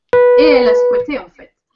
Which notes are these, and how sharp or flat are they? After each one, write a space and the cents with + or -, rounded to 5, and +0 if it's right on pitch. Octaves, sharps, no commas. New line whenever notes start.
B4 -10